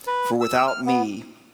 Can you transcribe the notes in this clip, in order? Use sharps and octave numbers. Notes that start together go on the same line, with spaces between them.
B4
E6
F6
B3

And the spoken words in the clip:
For without me,